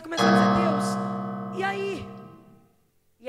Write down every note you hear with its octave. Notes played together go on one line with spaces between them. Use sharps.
C2 A#2 G#5